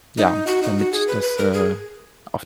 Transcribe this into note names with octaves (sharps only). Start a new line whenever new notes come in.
D#4
F#4
D#4
F#4
G#4
B4
B4
A#4
G#4